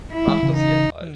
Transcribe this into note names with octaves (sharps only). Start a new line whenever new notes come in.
E4
E3 G#3
C#3 E3
D#4